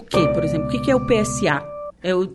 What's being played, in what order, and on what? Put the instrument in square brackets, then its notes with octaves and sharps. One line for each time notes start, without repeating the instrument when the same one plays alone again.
[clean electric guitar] C#2 B2 [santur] D5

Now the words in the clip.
quê, por exemplo? O que, que é o PSA? Eu,